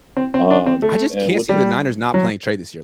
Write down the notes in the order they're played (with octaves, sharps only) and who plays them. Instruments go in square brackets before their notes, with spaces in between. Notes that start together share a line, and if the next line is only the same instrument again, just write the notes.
[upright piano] C4
C4
D4
C4
A3
G3
F#3